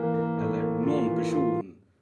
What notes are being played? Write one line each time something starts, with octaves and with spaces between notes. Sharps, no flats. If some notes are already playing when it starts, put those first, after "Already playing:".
Already playing: E3 A#3
A#3
A2
A#3
F4
E3
F4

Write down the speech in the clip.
Eller någon person